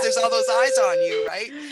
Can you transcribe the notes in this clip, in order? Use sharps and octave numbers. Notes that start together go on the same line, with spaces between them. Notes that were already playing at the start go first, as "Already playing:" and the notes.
Already playing: C5
A4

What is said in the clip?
there's all those eyes on you, right?